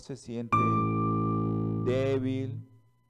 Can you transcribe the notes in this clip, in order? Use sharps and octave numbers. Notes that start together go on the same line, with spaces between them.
A1 A2 D6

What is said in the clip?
se siente débil,